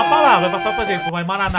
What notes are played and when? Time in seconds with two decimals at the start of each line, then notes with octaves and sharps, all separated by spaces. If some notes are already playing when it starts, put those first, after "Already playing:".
Already playing: F4 G#5
0.25 G5
0.58 G5